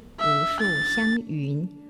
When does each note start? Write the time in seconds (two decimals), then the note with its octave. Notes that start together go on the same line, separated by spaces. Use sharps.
0.20 E5
0.60 A6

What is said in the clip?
无数香云、